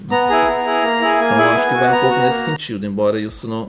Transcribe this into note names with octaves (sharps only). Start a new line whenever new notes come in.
B3 A#5
E4 G#4
B3
E4 G#4
A#3
E4 G#4
A#3 G#5
E4 G#4
B3
F#4
B3 A#5
F#4
A#3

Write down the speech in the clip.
Né? Então acho que vai um pouco nesse sentido, embora isso não.